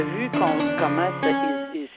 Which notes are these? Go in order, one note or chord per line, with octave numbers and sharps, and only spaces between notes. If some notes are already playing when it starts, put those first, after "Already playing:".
Already playing: D3 F3
E2 D4
C#4
D4
C#3 F3
C#4